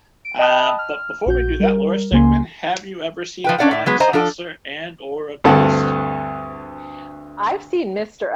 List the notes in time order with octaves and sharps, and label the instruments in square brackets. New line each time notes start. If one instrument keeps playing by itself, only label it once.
[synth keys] D7
D#5 G5 A5 B5 D#6 F#6
F6
A#1 F#4 G6
G3 A#4
C#2 C#3 A#3 G#5 C6
[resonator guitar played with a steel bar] F3 B4 G5
C#4 D4 D5 F5 F#5
A2 D5
F#3 G#3 B3
C5 D#5 G#5 A#5
F3 D4 A4 D5
[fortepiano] D2 G2 C4 A4 F#5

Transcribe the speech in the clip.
Uh, but before we do that, Laura Stegman, have you ever seen a flying saucer and or a ghost? I've seen Mr.